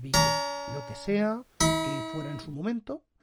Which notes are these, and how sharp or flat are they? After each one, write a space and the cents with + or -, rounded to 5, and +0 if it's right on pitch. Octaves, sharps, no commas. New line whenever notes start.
C#4 +40 A#5 +0
E4 -45 B5 +0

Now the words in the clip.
big lo que sea, que fuera en su momento,